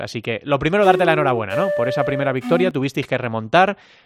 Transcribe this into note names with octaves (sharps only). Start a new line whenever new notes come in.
F#4
D5
B3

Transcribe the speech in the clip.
Así que lo primero, darte la enhorabuena, ¿no? Por esa primera victoria, tuvisteis que remontar,